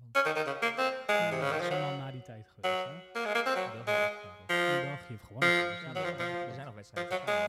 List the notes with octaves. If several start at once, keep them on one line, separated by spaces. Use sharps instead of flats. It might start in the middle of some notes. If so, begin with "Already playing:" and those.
C#4
D#3
D#3
C#3
A#3
C4
G#3
C3
C#3
D#3
F3
F#3
F#3
A#3
G#3
A#3
C4
F#3
G#3
F3
F3
F#3
F3
F3
F3
F#3
G#3